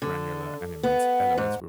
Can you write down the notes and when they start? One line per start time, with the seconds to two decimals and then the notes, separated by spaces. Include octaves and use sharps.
0.02 D3
0.83 B3
1.38 G#2